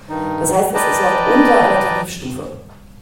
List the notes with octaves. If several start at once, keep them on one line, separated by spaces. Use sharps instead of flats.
G2 D#3 D#4
B4 D5 D#5 G5 A5 A#5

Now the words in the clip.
Das heißt, es ist noch unter einer Tarifstufe.